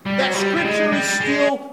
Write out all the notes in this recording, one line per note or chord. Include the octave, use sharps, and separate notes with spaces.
G3
F#3
G3
G3
G#3
G3
G#3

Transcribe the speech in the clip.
That scripture is still